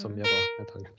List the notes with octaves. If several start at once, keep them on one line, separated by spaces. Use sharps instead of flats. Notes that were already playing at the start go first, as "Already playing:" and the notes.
A#4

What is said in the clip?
som jag var ett tag.